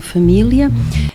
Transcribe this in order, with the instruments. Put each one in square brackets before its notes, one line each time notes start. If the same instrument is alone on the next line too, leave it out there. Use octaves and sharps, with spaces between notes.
[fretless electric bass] A#1
G#1
A#2
D#2
D2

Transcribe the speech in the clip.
família,